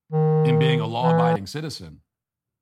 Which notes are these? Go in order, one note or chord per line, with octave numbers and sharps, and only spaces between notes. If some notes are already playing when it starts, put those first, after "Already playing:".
D#3
E3